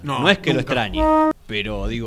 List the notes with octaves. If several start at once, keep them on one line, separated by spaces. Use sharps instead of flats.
D#4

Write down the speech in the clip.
No, No, es que lo extrañe, pero digo...